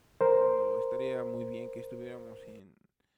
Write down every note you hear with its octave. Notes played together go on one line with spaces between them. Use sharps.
A#4 C5